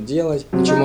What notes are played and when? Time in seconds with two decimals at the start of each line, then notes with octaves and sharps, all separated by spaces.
0.53 C3 F#3
0.68 D#4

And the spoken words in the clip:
делать, чему